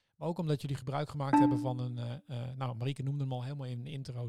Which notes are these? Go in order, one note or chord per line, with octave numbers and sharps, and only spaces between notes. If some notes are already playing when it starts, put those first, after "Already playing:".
D4 A5